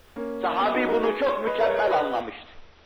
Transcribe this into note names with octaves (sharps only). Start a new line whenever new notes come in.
A#3 C#4
B3
D#4 F#4
F#4 A#4
G#4 B4
B4 D#5
A#4 C#5
B4 D#5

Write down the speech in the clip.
Sahabi bunu çok mükemmel anlamıştı.